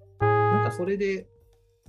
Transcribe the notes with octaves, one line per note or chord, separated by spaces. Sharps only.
A2 G#4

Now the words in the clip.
なんかそれで、